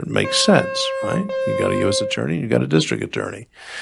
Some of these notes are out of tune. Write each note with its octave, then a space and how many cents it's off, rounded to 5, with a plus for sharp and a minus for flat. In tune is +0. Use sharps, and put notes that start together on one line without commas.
C5 +40
C5 +20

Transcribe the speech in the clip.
It makes sense, right? You got a U.S. attorney, you got a district attorney.